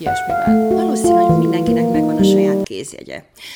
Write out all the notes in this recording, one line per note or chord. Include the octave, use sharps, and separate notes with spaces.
F#5
F5
A3
F#4
F4
E3
A#3
D#4
G3